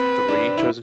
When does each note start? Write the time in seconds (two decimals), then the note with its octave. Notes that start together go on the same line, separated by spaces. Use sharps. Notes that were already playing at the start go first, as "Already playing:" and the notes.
Already playing: C4 B4
0.28 D4
0.57 E4